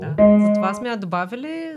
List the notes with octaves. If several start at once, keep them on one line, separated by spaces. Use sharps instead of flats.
G#3